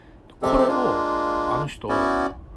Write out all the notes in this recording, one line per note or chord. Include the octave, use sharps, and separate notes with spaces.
C3 F3 G#3 C4 G4 A4
G#3 A#3 D4 F4
B3 C#4 E4 F#4 D5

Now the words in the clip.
これを、あの人、